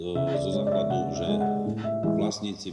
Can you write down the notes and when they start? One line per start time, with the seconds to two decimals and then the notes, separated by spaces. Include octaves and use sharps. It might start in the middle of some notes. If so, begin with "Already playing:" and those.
0.15 C#3 E5
0.34 D5
0.52 G#3 C#5
0.67 D5
0.72 E5
0.90 C#3 F#5
1.15 E5
1.27 G#3
1.40 F#5
1.66 A2
1.84 E5
2.03 E3 G#3 E5